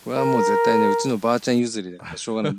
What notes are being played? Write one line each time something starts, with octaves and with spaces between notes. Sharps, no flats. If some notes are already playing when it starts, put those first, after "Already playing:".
A#4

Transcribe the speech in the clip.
これはもう絶対ね、うちのばあちゃん譲りだから、しょうがない。